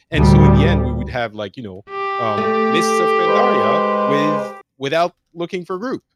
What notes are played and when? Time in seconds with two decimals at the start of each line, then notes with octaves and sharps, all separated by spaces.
0.14 D2 A2 G3
1.90 G4
2.38 A3
3.26 G#3 B4 C5